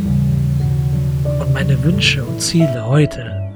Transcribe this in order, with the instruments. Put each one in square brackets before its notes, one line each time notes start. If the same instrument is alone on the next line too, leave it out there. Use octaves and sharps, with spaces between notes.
[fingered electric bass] D#2 A2 C#3 E3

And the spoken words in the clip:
Und meine Wünsche und Ziele heute